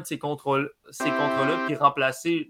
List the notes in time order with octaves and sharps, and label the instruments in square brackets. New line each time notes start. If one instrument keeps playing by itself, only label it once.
[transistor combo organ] C4 G4 [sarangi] E4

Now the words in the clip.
de ces contrats-là, puis remplacer